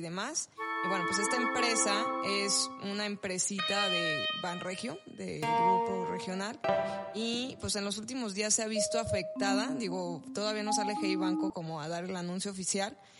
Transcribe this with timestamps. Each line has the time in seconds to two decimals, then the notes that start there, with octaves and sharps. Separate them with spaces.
0.58 E4 A4 C#6
1.24 C4
3.60 D#5
5.42 A#3
6.64 G3 G4 E5
8.75 D#5
9.36 C4
10.67 G#5
10.97 D#4